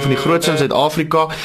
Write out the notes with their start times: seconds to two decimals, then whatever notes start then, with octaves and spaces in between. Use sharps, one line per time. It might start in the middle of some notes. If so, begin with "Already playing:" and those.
Already playing: C#3
0.43 D#3